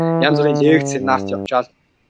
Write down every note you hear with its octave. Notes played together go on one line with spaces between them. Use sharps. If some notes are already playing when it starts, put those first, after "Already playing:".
Already playing: E3
D3
C#3
G2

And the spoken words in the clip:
янз бүрийн лекц семинарт явчаал